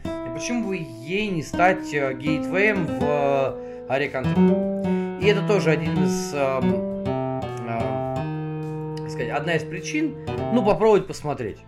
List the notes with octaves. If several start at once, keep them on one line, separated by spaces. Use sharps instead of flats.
E4
D#4
C4
D#4
C4
B3
E3
F#3
G3
F#3
E3
E3
F#3
F#3
G3
C3
B2
C3
D#3
B2
C3